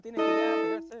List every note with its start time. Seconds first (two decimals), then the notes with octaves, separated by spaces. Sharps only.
0.17 A3 D4 E4 A4 D#5